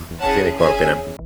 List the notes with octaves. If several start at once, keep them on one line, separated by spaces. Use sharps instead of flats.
C#4 E4 G#4 F#5 A5
C#4 G#4 E5 G#5